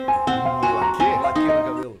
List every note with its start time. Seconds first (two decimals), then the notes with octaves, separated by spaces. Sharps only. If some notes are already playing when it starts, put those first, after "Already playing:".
Already playing: C4
0.08 G#5
0.27 C4 F#5
0.45 F5
0.63 F#4 G#5
0.82 A#5
1.00 C4 G#5
1.24 F5
1.36 D#4
1.48 D#5